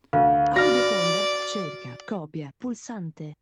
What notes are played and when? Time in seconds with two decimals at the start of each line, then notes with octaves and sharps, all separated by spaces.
0.13 D2 F5
0.56 F#4 D5 F6 A#6